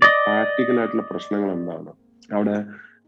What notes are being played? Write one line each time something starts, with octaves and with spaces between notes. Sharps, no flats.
D5 D#5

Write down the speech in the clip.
പ്രാക്ടിക്കൽ ആയിട്ടുള്ള പ്രശ്നങ്ങൾ എന്താണ്? അവിടെ